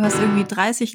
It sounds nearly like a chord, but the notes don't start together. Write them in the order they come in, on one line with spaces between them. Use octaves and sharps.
E3 G3 B2 D3 G2